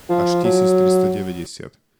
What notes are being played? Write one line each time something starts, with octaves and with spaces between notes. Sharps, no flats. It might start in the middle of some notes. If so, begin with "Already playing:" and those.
F3
F#3